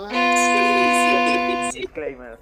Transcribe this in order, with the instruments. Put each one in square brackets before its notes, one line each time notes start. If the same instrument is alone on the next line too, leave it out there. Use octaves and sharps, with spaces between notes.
[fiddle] B3 F4